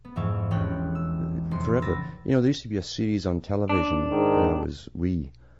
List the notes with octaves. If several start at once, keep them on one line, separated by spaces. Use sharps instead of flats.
B3
F2 G#2 E3 E5 F5 C#6
E1 A1 C#5 G5 F#6
E6
F1 C6 C#7
C#2 B4 B5 E6 A6 A#6
D4
G#2 D#3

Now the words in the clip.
Forever. You know, there used to be a series on television when I was wee.